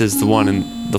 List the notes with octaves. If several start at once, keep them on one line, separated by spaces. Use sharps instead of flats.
C#4
C#4
A#3